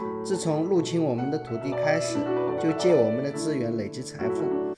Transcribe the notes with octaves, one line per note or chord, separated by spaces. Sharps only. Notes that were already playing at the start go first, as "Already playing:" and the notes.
Already playing: A2 F#3 A3 B5
A5
B2 A3
F#5
E5
B2 B3 E5
D5
D5
E5
E4
D4
F#4
B4
A2 E3 A3 D5
F#5
E5
D5
D5
D3 A3 E4
A2 F#3 A3 F#4
E4
F#4
D4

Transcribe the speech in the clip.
自从入侵我们的土地开始，就借我们的资源累积财富。